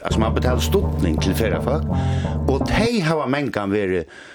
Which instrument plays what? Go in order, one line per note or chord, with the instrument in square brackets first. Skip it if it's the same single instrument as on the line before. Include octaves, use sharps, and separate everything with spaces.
[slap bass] D#2 D3 F3
D#3
D3
D#2 D3 D#3
D3
D#2 D3
D#2 D3 G3
D#2 D3 A3
F2 C3
D#2 D3
C2 A#2 C4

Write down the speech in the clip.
Altså, man betaler stotning til ferdig folk. Og de har mänkan vært